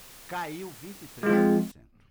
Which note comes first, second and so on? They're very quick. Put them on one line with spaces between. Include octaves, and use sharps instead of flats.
G#3 F4 F3 C4